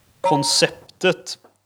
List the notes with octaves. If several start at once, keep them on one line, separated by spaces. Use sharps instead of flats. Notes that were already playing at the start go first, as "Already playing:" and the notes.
C#5 A#5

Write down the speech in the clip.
konceptet